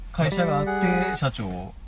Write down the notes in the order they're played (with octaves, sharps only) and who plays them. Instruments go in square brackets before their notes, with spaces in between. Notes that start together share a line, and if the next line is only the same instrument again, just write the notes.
[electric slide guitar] G3
[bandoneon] G#4 F#5